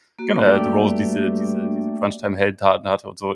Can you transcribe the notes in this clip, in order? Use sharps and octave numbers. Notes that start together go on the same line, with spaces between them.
A#3 F#4
G2 A3 G4 D5